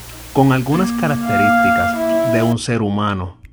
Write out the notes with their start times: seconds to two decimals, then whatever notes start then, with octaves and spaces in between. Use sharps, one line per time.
0.72 A#3
1.24 F5
1.96 E4